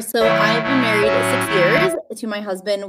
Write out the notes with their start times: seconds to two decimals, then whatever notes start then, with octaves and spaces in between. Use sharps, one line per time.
0.20 D#3 F#3 A3 E4 C#5 E5
0.61 B2 F#3 A3 E4
1.03 A2 F#3 C#4 F#4 C#5 E5
1.44 D#3 F#3 A3 E4
1.75 E5